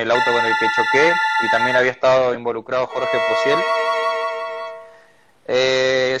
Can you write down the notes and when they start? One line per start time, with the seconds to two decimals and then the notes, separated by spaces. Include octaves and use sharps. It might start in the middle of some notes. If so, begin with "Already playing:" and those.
0.14 A5 F6 A6 B6
2.93 A#4 E5 C#6